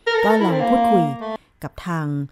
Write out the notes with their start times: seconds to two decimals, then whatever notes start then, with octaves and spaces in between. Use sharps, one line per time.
0.07 A#4
0.15 A4
0.22 A#4
0.30 A4
0.40 E4
0.50 C4
0.60 A#3
1.21 A3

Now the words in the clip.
ก็ลองพูดคุยกับทาง